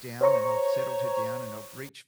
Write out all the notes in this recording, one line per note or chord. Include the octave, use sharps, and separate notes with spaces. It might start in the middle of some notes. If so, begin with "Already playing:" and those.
C5 C#5 A#5 C#6